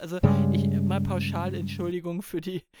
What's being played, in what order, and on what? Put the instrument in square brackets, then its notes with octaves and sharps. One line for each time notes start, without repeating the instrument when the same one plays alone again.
[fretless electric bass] G2 C#3 G3 G#3